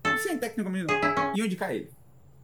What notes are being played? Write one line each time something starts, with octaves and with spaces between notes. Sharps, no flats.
A4
G#4
E4
C#4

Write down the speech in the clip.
sem tecnicamente não, iam indicar ele.